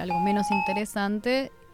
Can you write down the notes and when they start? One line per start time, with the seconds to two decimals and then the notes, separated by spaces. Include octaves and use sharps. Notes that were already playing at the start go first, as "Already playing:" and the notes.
0.10 G#5
0.52 A5